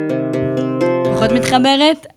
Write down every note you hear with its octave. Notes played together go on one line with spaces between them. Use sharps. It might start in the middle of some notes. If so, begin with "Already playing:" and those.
Already playing: D#3 G3
C3
C3
C4
F3 C5
C3
C3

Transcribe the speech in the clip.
פחות מתחברת.